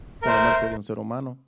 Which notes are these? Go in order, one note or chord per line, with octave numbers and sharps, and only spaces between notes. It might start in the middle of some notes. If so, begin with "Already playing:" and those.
A3 A#4 C5